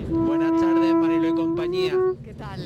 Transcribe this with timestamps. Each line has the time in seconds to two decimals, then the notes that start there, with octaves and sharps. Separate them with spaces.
0.09 E4
1.55 F4
1.72 F#4
1.91 F#4